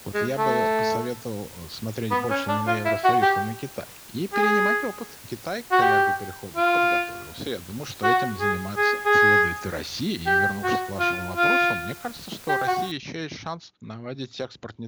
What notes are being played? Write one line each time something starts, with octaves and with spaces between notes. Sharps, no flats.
G#3
A3
B3
C#4
D4
F4
E4
F#4
G4
G#4
F#4
G4
F4
F#4
G#4
G#4
G#4
G4
F#4
F4
F4
G4
F#4